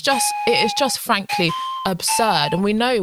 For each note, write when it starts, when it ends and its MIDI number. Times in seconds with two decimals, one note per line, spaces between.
0.09 0.91 80
1.30 1.41 80
1.48 1.86 84
2.08 2.56 81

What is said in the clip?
just, it is just frankly absurd. And we know